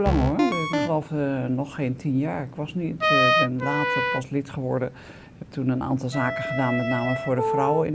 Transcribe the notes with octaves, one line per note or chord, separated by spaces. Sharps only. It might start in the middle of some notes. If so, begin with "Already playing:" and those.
C#2
F4
C#6
D4
D#5
B4
E5
A4